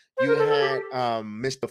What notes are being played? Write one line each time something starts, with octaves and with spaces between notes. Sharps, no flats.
C5
A#4
A4
A4
G4